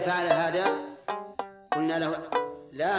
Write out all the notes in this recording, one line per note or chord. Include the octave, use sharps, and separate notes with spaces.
E5
D4 G4 A#4
G3 G#3
G3
F#4
D3 B4